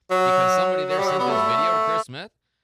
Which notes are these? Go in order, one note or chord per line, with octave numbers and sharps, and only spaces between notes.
F#3
F#3
G3
F#3
B3
A3